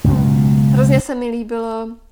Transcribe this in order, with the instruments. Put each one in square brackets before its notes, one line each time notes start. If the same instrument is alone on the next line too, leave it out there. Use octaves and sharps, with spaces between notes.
[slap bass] C#2 F#2 B2